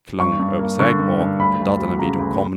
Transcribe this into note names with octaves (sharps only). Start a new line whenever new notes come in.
G2 C#6
G2
A#3
D3 C#6
G2
G2
D2 B5
D2
F#3
C#3 A#5
D2